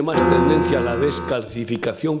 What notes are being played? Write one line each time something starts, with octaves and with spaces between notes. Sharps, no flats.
E2 F3 F#3